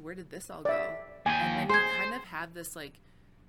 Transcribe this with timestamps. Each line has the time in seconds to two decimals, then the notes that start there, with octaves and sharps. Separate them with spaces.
0.65 D5 E5
1.26 D#2 G5 G#5
1.70 G#4 C5 C6 G#6